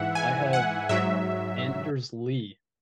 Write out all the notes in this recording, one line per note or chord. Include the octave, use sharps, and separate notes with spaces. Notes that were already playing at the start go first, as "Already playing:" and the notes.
Already playing: G#2 E3 E5 F#5
G#5
F#5
G#2 F#3 E5